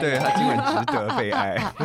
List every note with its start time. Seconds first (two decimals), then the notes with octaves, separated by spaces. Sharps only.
0.15 C5
0.20 G5
0.25 G#5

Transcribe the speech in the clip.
对，他今晚值得被爱，